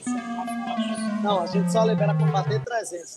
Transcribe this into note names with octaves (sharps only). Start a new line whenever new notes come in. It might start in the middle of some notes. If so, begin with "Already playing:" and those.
B3
A#3
A#3
A#3
A3
A3
G#3
F#3
F3
F3
D#3
D#3
D3
C3